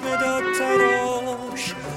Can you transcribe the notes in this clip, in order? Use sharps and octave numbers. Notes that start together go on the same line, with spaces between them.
F5
F#4
G4